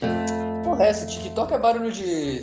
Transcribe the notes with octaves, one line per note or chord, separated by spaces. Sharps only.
F2 A3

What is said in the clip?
Porra, é essa? TikTok é barulho de.